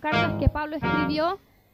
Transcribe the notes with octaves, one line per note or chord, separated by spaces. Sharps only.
G#1 G#2 E3 G#3 A#3
F#1 E2 C#3 F#3 A#3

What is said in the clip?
cartas que Pablo escribió